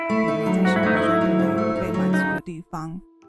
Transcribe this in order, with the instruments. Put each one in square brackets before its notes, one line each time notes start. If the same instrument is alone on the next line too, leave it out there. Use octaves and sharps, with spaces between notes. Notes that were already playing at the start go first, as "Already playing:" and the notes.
Already playing: [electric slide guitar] E4
[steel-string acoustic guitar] A3
D#4
F#3
[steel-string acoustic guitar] G#2 [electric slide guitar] F#4
[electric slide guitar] E4
[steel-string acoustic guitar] A3 [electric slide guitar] D#4
[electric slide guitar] E4
[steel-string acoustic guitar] D#4
F#3
G#2
A3
D#4
F#3
[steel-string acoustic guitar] C#3 [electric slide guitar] D#4